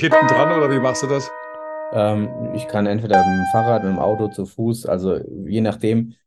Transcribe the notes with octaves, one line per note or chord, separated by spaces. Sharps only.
D#4 B4 D#5
G5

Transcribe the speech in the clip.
hinten dran oder wie machst du das? Ähm, ich kann entweder mit dem Fahrrad, mit dem Auto, zu Fuß, also je nachdem,